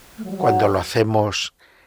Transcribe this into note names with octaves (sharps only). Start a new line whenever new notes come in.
A3
F#3
G3
F#3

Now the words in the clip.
cuando lo hacemos